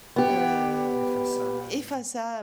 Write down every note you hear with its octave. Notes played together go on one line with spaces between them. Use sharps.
B3 G4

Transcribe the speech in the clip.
Euh, façade.